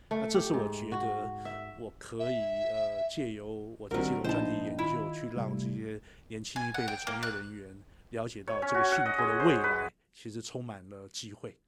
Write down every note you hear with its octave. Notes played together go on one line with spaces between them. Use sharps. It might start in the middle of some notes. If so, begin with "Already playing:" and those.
A3
G4
G#2
F#4
E5
E5
A#1 D#3 G3 C4 D4 F#4 A#4
A#1 A#3 D#4 E4 C5 A5
D#3 E4 F4
C3 G3 A3
G#5
F#5
G5
A#3
F#6
C#5
C#4
F#4
F#5
D#5
G#3
C5
B4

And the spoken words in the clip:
那这是我觉得我可以呃借由我这个金融专题研究，去让这些年轻一辈的从业人员了解到这个信托的未来其实充满了机会。